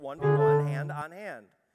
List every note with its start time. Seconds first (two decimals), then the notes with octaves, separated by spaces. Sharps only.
0.20 D3 G#4
0.38 A4